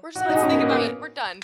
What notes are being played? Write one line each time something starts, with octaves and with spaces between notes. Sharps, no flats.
F#4
D#4
C#4
B3
A#3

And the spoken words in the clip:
We're just like, Let's okay, think about great, it. we're done.